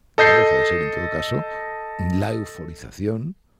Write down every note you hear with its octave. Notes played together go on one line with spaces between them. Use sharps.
A4 D#5 G6 C7